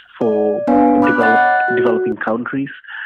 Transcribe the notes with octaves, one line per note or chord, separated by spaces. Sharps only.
D5
B3 D4 B4 C#5 F5 G#5
B5 D6 F6 F#6
C#5 D#5 F#5 F#6 A6
F#6
F#4